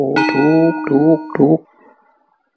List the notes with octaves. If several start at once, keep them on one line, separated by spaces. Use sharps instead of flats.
D#4 A#5